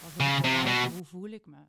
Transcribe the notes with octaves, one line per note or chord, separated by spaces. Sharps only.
C#3
C3
B2